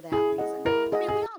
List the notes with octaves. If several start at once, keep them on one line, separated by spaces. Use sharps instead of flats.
E4 G#4
G#4 D#5 F#5
E4 A#4
G#4 D#5 F#5
G#4